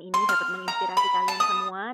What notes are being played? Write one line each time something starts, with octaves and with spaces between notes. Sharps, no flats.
C6
F6
A#5
B5
A5
D#6